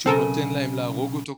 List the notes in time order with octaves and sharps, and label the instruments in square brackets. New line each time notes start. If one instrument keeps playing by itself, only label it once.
[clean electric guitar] B1 C#3 [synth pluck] C4 A4 A#4